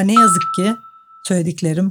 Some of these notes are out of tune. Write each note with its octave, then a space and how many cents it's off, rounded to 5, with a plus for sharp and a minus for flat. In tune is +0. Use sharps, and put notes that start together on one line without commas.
E6 +0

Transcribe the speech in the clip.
ne yazık ki söylediklerim